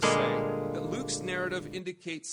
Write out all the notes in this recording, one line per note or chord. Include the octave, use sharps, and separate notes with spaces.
A#2 D3 G3 G#3 A#3 G#4